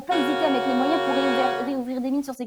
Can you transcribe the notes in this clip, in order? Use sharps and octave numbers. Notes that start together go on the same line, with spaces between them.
C#3 A#3 C#4 F#4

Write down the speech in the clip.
pas hésiter à mettre les moyens pour réouvrir des mines sur ces